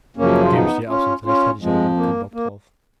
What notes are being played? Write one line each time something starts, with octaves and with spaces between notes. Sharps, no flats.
F#2 C#3 F3 A#3 C#4
F4
B3 D#4
C#4 F4
C#4 F4
F2 F3 G#3
A#3
A#3